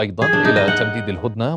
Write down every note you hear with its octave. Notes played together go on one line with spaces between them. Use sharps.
G#4
D4
D#4
D#5
F#5